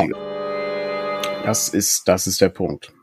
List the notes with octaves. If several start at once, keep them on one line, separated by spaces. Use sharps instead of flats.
D2 G3 G#3 G#4 B4 D5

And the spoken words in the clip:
Genau. Das ist, das ist der Punkt.